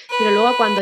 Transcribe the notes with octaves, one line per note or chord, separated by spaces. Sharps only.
B4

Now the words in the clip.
pero luego cuando